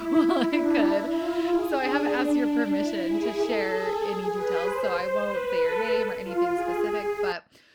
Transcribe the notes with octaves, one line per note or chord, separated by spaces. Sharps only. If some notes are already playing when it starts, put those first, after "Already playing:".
Already playing: E4
D4
E4
F4
G#4
D4
E4
G#4
A4
G#4
B4
C5
B4
A4
F4
G#4
G#4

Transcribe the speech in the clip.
while I could. So I haven't asked your permission to share any details. So I won't say your name or anything specific, but